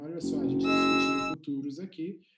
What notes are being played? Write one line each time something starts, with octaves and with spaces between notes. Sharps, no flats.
F#1
G#3 E6